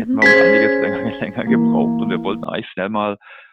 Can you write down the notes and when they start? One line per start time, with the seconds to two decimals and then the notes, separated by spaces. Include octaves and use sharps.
0.22 C#4 G#4 C5 G#6 B6
1.47 E3 A#3